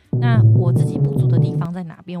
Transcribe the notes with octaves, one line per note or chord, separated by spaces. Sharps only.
B2
A2
B2
D3
C#3
B2
D3